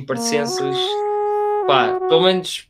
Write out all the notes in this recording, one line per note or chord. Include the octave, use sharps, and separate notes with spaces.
A#3
F#4
G#4
F#4
F#4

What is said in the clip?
parecenças. Pá, pelo menos